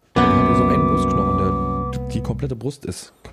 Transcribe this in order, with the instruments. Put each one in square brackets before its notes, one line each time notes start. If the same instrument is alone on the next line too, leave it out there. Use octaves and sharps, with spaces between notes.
[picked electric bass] C2 A#3 [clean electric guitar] F#2 [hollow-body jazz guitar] B3 F#5 [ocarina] D6